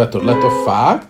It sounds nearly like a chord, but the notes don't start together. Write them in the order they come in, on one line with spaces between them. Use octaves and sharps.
C4 C5 G#4 B4